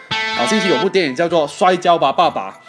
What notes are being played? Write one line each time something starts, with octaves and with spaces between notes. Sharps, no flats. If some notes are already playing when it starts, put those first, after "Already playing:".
A3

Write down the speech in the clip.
啊，近期有部电影叫做《摔跤吧，爸爸》，